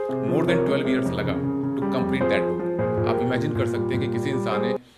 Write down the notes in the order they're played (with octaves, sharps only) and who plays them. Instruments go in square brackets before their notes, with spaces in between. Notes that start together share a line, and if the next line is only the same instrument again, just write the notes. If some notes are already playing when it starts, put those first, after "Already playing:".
Already playing: [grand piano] G#4 C5
C3
F3
C3 A#4 C#5
G#3
C3
F2
C#3
C#3
C#3
G3
F2
F3 G#4 C5
F3
F3
A#2 G#4 C5
A#2
G4 A#4
A#2
A#2
A#2
G3
A#2
G3
G3
G#4 C5